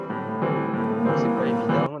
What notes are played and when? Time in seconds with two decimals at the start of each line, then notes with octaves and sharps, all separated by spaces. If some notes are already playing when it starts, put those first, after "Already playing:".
Already playing: E3 G3 C4
0.10 A2 A3
0.42 E3 G3 C4
0.74 A2 A#3
0.84 A3
0.96 A#3
1.05 E3 G3 C4
1.37 A2
1.69 E3 G3 C4